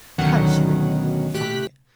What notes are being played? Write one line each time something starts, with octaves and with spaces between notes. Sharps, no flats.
D2 B2 D#3 F#3 C#4 F#5
A2 G4 F#6 B6